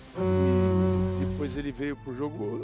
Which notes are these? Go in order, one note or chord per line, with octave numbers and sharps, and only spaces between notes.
F#2 F#3